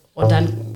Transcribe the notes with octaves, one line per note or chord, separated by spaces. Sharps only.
A2
G#2
A2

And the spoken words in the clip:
Und dann